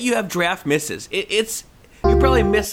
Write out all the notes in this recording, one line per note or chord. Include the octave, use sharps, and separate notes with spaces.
C#2 F4 G4